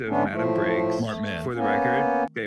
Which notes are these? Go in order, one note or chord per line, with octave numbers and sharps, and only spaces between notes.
D3 A3 B3 C#4 D4
A2 F3 A3
A3
A#3 B3 C#4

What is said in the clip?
of Madame Briggs. Smart man. For the record, they